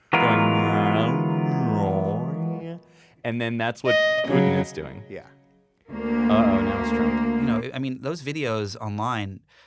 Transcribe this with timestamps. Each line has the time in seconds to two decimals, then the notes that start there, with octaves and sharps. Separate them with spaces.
0.13 E3 F#3 G#3 B3 F4 A#4
3.86 D#5
4.26 C#3 F#3
5.90 D2 A#3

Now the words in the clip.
going, and then that's what Putin is doing. Yeah. Uh oh, now it's Trump. You know, I mean, those videos online